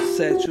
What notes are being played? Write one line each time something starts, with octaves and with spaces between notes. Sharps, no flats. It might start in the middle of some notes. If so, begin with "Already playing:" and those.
Already playing: F4 G4
F#4